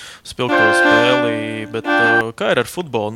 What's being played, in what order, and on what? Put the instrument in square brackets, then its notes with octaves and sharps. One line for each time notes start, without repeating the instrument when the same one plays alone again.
[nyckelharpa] D4 [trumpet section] F4 C5 G5
[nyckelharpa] D4
[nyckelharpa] D4 [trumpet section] F4 D5 G5